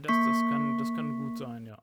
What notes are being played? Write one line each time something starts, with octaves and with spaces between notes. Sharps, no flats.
A#3 C#6 B6